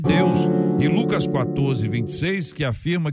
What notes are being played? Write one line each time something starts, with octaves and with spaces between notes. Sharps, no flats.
D3 F3 F#3 A3 C#4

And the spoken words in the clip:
Deus. E Lucas 14, 26, que afirma